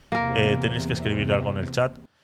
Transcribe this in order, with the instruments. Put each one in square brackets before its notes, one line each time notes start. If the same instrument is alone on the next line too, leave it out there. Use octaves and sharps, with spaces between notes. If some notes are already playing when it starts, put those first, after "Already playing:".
[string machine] E2 C3 [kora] A#3 A#4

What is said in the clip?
eh, tenéis que escribir algo en el chat.